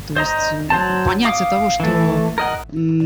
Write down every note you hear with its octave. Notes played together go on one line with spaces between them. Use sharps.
C5 D#5 A#5
F#3 C5 A5
F5 D6 D#6
E3 A3
A#4 D#5 F#5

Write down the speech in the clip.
То есть э, понятие того, что